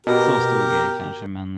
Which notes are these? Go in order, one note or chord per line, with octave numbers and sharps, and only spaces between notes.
B2 G4 A#4